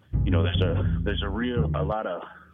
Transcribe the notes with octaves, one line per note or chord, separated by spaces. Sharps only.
A#1 E2 G#2 C#3
F#2 G3
F#1 E2 G2
E1 A1 E2
D#2 D3 E3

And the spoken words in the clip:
you know, there's a there's a real a lot of